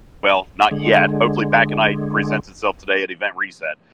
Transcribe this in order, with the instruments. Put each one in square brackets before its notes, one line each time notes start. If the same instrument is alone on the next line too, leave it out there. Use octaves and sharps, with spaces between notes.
[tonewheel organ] D3 G#3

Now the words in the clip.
Well, not yet. Hopefully, Baconite presents itself today at Event Reset.